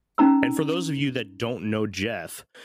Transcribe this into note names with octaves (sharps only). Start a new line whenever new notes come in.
C#4 D#4 A#5 E6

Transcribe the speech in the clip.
And for those of you that don't know Jeff,